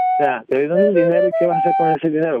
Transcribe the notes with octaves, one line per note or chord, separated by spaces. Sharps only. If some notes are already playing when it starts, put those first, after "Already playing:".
Already playing: F#5
D5
C5
D5
E5
G5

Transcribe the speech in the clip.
O sea, te dan el dinero y ¿qué vas a hacer con ese dinero?